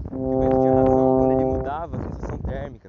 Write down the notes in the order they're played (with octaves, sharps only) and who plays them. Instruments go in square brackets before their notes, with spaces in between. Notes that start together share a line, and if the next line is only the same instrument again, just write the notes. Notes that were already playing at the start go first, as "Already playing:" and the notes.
[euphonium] C3